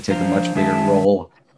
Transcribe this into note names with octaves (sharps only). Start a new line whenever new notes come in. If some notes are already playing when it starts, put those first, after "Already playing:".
F3 D4 C5 F5 A#5
D#3 G#3 G#4 E5 A5